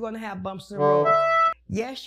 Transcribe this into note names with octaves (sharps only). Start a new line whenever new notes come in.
D3
E5